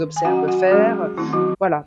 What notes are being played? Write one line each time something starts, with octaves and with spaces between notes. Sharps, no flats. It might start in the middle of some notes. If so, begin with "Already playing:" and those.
Already playing: D#3
G#5
F#3 C#4 F#4 F#5
F#4 F#5
F#4
F#3 G#3 C#4 G#4
D#3 A3 C4 E4
F#3 F#4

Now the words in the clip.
observe faire. Voilà,